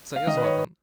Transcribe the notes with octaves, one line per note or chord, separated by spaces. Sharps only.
F5
D#3 D#5
B4
C#5